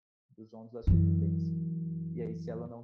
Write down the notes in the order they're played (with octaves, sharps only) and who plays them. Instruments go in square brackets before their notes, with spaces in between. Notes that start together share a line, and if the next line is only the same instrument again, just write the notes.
[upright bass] F#2 E3